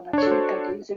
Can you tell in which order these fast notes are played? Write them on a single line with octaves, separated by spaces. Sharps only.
D4 C#5 A4 F#4 C5